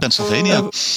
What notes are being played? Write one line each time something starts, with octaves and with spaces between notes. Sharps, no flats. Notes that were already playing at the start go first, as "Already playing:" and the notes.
G#3